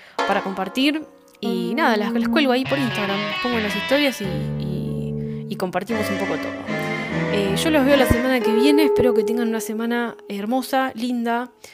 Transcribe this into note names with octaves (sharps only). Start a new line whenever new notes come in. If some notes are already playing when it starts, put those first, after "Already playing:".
C#4 F4
A#3
C#3
F#3
D#3
F#4
F2
E4
D4
D2
G2 C#4 C5 D5 E5
D#3 G#3 A3 C4 F4
E2 F#3 D4 D#4 B4
E2 E3
A#3 B3 D4 D#4 C5
G#4 A4